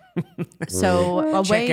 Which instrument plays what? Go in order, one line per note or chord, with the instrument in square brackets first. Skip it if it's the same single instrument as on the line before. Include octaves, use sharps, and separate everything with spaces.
[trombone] F#2
D#4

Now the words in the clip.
so a Check way,